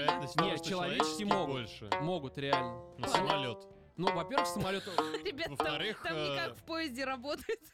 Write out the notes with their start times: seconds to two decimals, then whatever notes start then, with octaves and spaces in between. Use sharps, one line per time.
0.08 F3
0.38 E3
1.00 D#3
1.31 F3
1.92 F#3
2.53 F3
3.03 G3
3.14 F#3
3.30 G3
4.07 F#3
4.38 F3
4.98 D#3
5.60 D#3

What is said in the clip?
вероятность Нет, что человеческие могут. больше. Могут, реально. Ну, самолет. Ну, во-первых, самолет... Ребят, там, Во-вторых, там не э, как в поезде работает.